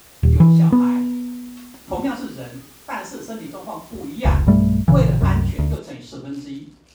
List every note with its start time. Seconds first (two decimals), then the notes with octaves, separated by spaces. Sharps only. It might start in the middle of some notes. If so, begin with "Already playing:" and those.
0.23 D#1
0.40 E3
0.72 B3
4.25 F1 C#2
4.47 B1 G2 G3 A3
4.88 A1 A#2 C#3 E3
5.21 C2 F#2
5.59 D2